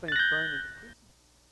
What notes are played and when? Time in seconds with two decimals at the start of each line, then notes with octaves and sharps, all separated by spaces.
0.08 A6
0.12 F#6
0.16 A#6
0.19 G6